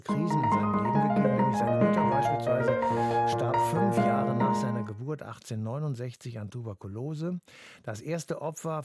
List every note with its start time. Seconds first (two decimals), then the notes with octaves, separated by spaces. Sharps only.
0.09 G#3 C6
0.30 D#3 A#5
0.43 A#5
0.52 G#3 C6
0.63 D#6
0.74 G#3 C6
0.85 A#5
0.95 G#3 G#5
1.10 F5
1.16 G#3
1.25 C5
1.38 G#3 A#5
1.53 G#5
1.60 A#2
1.67 D#5
1.81 G#3
1.97 A#5
2.03 A#2
2.12 G#5
2.25 A#2 F5
2.46 A#3 D#5
2.60 A#4
2.68 A#3 C5
2.82 A#5
2.90 A#2
2.97 G#5
3.11 A#3 G#5
3.32 A#2
3.53 A#3 A#5
3.75 A#2 G#5
3.97 G#3 F5
4.19 A#2
4.40 G#3 A#5